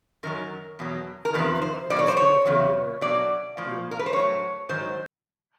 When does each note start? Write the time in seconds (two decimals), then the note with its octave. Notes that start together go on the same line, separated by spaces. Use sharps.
0.23 F#2 D#3 F#3 A#4
0.79 E2 B2 F#3
1.25 A#4
1.34 E2 C3 F3 B4
1.62 C5
1.90 B2 F#3 D5
1.99 C#5
2.08 C5
2.17 C#5
2.45 E2 C#3 F#3
3.01 B2 F#3 D5
3.57 A2 F3
3.91 A#4
3.99 B4
4.06 C5
4.13 A2 F#3 C#5
4.69 G#2 D#3 F#3 C5